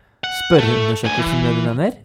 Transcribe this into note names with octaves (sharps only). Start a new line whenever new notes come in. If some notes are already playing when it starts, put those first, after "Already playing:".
F#5
A3
D2 G#5
E3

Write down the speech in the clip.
spørreundersøkelser, som det du nevner.